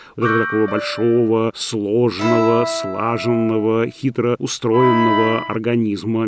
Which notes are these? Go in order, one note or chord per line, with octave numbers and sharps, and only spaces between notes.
C#6 D6 E6 F#6 G6 A#6
D5
E4 E5
D#4 E4 B5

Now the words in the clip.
вот этого такого большого, сложного, слаженного, хитро устроенного организма,